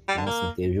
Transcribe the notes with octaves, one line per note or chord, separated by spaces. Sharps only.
G3
D3
A#3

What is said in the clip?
Então, assim, teve